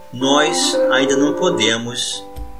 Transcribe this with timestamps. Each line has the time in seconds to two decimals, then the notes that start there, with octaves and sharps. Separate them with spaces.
0.21 C4 F4
0.47 F4
0.60 D4
0.71 D#4 C5
0.82 D#4
0.86 D4
1.00 G#4
1.26 F4
1.53 F4